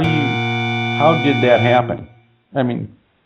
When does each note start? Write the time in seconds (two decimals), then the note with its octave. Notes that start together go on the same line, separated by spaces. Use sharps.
0.04 A#2 F#5 D6